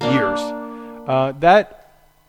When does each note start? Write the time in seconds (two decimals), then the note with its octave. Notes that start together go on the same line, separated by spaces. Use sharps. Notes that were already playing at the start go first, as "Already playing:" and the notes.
0.01 A#3 D4